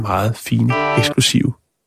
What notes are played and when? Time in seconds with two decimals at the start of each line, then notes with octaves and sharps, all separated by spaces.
0.70 D3 G4 E5 B5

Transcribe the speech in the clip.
meget fine, eksklusive